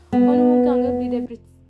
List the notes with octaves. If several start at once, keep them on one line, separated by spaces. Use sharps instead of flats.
B3